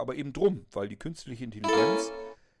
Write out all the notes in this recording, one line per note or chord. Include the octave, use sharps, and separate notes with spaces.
A#3 C#4 E4 A4